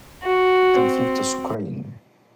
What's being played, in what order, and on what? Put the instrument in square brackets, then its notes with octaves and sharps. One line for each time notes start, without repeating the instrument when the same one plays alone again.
[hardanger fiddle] F#4
C4